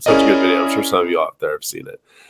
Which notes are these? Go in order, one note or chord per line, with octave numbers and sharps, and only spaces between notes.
C#4 E4 G#4 A#4 D5 D#5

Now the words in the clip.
Such a good video. I'm sure some of you out there have seen it.